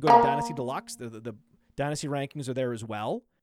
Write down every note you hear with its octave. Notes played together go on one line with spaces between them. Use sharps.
A#3 A#5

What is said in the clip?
go to Dynasty Deluxe. The, the, the dynasty rankings are there as well.